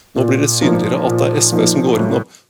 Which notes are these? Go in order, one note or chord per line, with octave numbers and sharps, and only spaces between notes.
A#2
F3 A#3 D#4
A#2
F3 A#3 D#4
A2